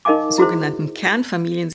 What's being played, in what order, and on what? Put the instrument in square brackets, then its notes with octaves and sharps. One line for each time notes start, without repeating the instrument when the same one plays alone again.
[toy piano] D#4 A#4 D#5 F5 G#5 D6
E4 F#4 G#4 C5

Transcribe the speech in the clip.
sogenannten Kernfamilien.